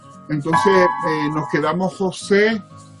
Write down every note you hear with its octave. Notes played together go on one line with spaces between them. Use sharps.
G#5 A5 B5 C#6 G6 G#6